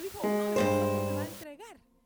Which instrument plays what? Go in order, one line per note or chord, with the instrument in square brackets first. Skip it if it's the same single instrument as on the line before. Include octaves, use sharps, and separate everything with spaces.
[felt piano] G#3
[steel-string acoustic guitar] G2 B2 C5